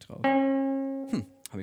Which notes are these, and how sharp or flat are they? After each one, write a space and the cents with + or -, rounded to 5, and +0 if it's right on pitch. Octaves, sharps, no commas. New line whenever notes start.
C#4 -40